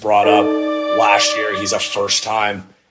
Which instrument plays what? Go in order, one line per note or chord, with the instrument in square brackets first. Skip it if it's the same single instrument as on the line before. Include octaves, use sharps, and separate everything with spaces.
[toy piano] D#4 A4 D#5 [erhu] D5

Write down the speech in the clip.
brought up last year. He's a first time